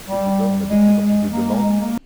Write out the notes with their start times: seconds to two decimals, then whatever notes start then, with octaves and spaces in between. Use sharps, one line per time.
0.08 G3
0.70 G#3
1.01 G#3
1.33 A#3
1.49 G#3
1.64 G#3
1.80 A#3